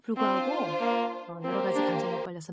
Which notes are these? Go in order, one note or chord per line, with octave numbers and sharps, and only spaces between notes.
C4 D4 F4 C5
A#3
A#3 C4 G4 C5
D4